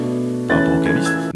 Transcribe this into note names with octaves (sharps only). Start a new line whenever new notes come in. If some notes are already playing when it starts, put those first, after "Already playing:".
Already playing: B2 A3 D4
C#3 E3 A3 C#4 F#6 A6
G#6
F#6
E6 G#6